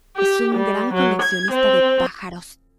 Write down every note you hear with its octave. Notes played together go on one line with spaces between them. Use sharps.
G4
G3
F#3
G#6
C4